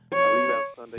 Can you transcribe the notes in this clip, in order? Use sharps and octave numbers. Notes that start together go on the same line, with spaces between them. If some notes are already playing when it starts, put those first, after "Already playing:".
C#5